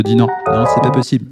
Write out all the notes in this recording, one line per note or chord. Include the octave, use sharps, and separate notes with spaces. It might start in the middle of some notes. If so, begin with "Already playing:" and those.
G4
F#5 A#5
D#2 A4 C#5 F5 F#5 D#6
C5 D5 D#5 G#5 B5
D3 C4 A4